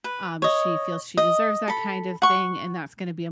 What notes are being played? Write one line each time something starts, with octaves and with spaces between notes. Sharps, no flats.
B4
C#5 D#5
D#5
A4 B5
F#5 C#6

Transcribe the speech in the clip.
Um, she feels she deserves that kind of thing, and that's going to be a